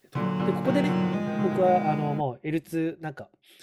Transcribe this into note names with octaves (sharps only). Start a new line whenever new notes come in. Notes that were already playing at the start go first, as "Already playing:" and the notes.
A#2 D3 F#3
A#2 D3
B2 D#3 F#3
D3 F3
F3 G#3
D#3
D3
B2 D#3
G#3